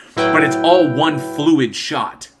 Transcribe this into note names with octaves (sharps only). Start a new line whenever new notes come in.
A2 F#3 E4 B4 G5